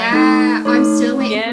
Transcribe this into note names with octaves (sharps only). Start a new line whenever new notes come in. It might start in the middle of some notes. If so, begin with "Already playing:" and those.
Already playing: D#5
A3 D#4 A4
A3 D#4 A4 C#5
A3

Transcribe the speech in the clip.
Yeah, I'm still waiting yeah.